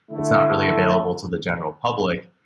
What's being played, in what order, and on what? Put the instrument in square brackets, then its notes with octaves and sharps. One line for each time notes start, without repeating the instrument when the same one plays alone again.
[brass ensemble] D3 A3 E4